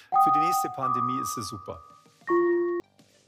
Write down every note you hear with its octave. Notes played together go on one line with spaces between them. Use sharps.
F#5 G5 D#6
D6 D#6
F4 C#6 A#6